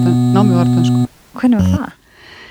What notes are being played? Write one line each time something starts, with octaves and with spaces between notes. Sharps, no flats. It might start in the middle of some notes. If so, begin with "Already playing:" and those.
Already playing: B2 B3
F#2 F#3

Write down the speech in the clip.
námi var á dansku. Hvernig var það?